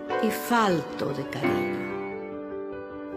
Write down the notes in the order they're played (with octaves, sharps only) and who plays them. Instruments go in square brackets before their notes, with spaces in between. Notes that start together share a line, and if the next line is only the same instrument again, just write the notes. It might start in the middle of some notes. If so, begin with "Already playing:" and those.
[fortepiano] F#4 B4 C5
[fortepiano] G2 C3 [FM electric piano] F4 C#7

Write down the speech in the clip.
y falto de cariño.